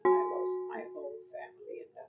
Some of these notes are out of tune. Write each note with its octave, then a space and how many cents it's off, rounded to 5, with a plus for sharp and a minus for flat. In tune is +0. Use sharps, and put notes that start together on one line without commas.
F#4 -15 G#5 +0